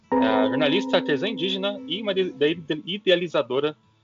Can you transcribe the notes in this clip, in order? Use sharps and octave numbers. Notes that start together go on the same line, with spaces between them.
C4 G#4 B4 A#5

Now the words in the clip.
é a jornalista artesã indígena e uma idealizadora